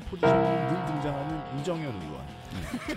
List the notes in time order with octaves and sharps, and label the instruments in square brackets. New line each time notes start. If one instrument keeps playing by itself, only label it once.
[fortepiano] C2 E4 A#4